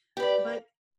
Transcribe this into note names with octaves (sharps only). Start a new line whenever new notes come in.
G4 B4 D5